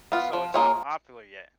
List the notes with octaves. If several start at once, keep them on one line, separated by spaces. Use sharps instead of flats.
B3 F4
F3
A#3 F4 G#4 C#5